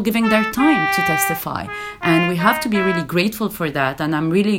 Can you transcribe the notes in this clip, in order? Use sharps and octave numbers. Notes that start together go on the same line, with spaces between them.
A4
G4
G#4
F4
D#4
E4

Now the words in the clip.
giving their time to testify. And we have to be really grateful for that. And i'm really